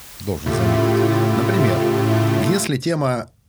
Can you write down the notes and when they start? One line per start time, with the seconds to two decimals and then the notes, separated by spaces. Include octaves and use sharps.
0.46 A2 C#3 A3 E4 F4 G4